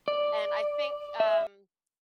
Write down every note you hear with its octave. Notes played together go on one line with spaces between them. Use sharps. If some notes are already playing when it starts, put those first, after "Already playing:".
D5
E5